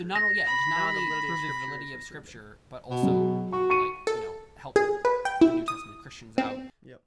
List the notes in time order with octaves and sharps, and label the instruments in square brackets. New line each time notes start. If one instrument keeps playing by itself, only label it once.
[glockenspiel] A#6
[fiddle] B5
[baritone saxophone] B2
[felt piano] F#3 G#4
[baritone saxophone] F#4 [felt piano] C#6
[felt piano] C#6 C#7 D#7
[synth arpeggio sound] A4
G#4
B4
G5
E4
D#6
C4